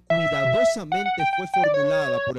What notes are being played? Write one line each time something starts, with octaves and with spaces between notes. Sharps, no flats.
E5
F#5
F#5
G5
G5
G5
D5
C#5